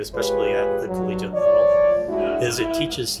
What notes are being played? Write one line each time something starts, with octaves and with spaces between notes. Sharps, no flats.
G#3 F4 G4 G#4 B4 C#5
G2 F#3
F3 C#5 D5
G#3 D4 E4 F#4
E4